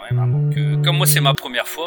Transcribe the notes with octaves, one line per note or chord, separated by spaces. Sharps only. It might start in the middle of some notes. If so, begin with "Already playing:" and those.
B2
D3
D3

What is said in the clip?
même. Hein, donc, euh, comme moi, c'est ma première fois.